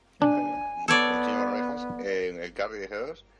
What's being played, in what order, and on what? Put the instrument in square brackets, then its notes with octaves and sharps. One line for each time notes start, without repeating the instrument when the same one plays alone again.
[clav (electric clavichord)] D4 [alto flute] G#5
[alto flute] B3 [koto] A4 C#5 D5